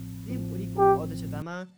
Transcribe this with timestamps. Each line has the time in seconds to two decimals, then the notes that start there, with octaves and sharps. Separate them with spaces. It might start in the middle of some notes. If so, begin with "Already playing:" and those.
Already playing: A1 A2 F3 C4
0.29 A1 A2 F3 C4
0.77 A1 A2 F3 C4 G4
1.27 A2